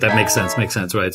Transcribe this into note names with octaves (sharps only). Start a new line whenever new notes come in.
D#4 F#4 A4 E5 G#5
C#5 E5